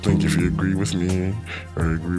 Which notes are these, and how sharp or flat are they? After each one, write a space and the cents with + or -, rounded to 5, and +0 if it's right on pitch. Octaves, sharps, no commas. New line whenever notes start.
E3 -45 G3 +0 D4 +45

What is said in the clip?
think. If you agree with me or agree